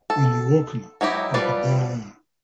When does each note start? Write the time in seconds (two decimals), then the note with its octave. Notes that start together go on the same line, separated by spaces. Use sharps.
0.10 A4
1.01 F#3 D#4 E4 G4
1.34 F3 G3 B4 D5